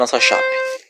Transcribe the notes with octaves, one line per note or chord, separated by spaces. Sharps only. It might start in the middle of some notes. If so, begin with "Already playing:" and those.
C5